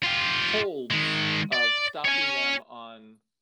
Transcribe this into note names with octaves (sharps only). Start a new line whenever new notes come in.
F4 G4
D#3 G#3
D5
C#5 G#5